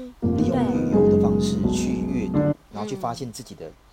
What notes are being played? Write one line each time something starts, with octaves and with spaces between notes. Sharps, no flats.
F1 F2 F3 A#3
B3
B3
D#3 D#4
F#1 F#2 D#3 F#3 G#3 G#4
B1 B2 F#3
D3 D#3 F#3 D4